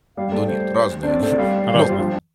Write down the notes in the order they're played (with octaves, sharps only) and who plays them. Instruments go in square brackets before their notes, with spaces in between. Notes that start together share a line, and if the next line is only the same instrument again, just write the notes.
[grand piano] G3 [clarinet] F5
[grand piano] A3 [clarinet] D5
[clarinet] C5
[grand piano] D4 [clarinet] C5
[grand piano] C4 [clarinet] D5
[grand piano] A3 [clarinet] C5
[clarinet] D5
[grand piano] G3 [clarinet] F5
[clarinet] F5
C5
[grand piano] G3 [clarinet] F4
[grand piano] F3 [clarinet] D4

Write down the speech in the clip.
да нет, разные они. Разные.